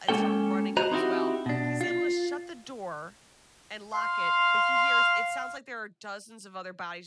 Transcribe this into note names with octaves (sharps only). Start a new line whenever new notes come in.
G#3 A#3 C#4 A4 G5
F#4 C5 D#5 A#5 B5
C4 D#4 E4 F#4 G4
B2 D4
F4
F5 C6